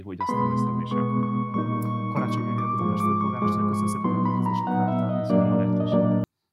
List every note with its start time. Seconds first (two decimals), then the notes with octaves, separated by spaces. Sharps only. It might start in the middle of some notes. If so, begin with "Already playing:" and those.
0.21 B5
0.29 B2 G#3 B3 C6
0.91 B2 G#3 B3 C#6
1.23 C#6
1.54 A#2 G3 A#3 D#4 C#6
1.85 C#6
2.16 A#2 G3 A#3 D#4 C#6
2.38 C#6
2.58 D6
2.79 G#2 F3 G#3 C#6
3.00 D6
3.21 C#6
3.42 G#2 F3 G#3 D6
3.73 C#6
4.04 A#2 F#3 B3 D#4 C6
4.25 B5
4.46 A#5
4.67 A#2 F#3 B3 D#4 F#5
4.88 E5
5.09 D#5
5.30 A#2 F#3 A#3 D4 D5
5.80 D#5
5.92 A#2 F#3 A#3 D4 D5